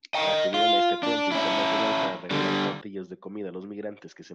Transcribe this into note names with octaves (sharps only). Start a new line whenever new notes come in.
D#5 G5
F4
D4
C#4 E4
D3 G3